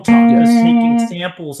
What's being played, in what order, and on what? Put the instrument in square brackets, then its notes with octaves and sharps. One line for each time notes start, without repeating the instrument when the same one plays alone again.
[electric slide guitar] A#3